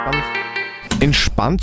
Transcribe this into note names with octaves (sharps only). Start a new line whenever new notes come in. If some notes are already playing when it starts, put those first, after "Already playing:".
Already playing: A#2 G3 A#3
A4
G4
G4